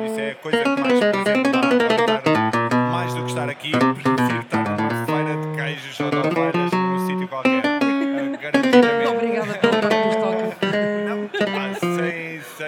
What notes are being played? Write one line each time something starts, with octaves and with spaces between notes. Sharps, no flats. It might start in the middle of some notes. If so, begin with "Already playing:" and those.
Already playing: A3
A#3
C#4
C#4
C4
B3
G#3
G3
G#3
C4
C#4
C4
C#4
B3
A#3
A3
A#3
A3
D#3
A2
A#2
B2
B2
C3
C3
B2
A#2
A2
G#2
A2
A#2
D#3
D3
D3
D#3
F3
E3
F3
F#3
C4
D4
C#4
C#4
C4
B3
A#3
A#3
A3
G#3
A3
G3
G#3
G#3
G3
F3